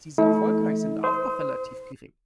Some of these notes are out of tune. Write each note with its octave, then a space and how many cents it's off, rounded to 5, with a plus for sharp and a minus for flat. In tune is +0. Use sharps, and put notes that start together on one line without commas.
E3 +20 A3 -20 E4 -45
C5 -20 D#6 +40